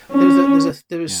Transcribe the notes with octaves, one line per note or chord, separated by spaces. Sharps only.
C#4